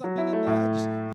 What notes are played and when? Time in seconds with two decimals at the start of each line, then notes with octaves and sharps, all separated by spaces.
0.04 F#3
0.18 E4
0.33 A3
0.47 A2